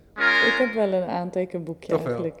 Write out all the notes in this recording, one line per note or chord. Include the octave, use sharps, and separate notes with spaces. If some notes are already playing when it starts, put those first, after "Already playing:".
G#3 C#4 F4 A#4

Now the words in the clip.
ik heb wel een aantekenboekje Toch eigenlijk.